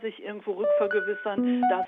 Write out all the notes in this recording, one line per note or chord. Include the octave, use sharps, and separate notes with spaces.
D5
F#6
B3
F#5